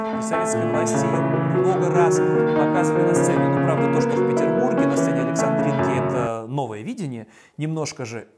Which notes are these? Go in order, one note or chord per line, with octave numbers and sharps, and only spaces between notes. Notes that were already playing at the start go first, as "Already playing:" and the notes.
Already playing: A3
A3
A3
A#2
A3
C#3
E3
E3
F#3
D#3
F#3
D#3
A#3
D#4
A#3
F3
C#3
C#3
C#3
A#3
B3
F#3
E4
B3
C#4
E3
E3
A3
C#3
F#2
F#2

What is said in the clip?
При советской власти ее много раз показывали на сцене. Ну, правда, то, что в Петербурге на сцене Александринки– это новое видение, немножко же.